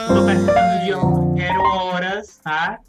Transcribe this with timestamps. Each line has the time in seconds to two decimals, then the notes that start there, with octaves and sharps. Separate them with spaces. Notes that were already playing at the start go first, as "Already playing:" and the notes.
0.09 G2 F3 C4 C5
0.48 D5
0.56 F5
1.02 F2 D3 F3
1.50 A#5
1.60 A#5
1.65 C6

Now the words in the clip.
Eu tô precisando de horas, quero horas, tá?